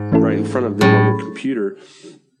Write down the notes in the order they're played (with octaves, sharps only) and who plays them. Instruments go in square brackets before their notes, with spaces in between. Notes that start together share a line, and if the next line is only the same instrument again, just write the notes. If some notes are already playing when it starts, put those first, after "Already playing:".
Already playing: [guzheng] G#2
[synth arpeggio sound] E3 A3 C#4 E4 A4
[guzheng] A2 [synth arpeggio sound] F#3 C#4 G#4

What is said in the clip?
right in front of them on the computer